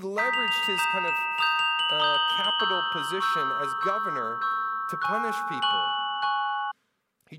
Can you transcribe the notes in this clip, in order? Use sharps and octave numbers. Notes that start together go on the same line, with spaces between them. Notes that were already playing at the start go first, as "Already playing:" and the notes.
A#5 D#6 G6 B6
F7
F7
F7
A#5 D#6 G6 E7
E7
A#5 D#6 G6 F7
F7
F#7
F#7
A#5 D#6 G6 G7
F#7
G7
F#7
C#6 E6 G6
C#6 E6 G6
C#6 E6 G6
C#6 E6 G6
G#5 C#6 F#6
G#5 C#6 F#6 F#7
G#5 C#6 F#6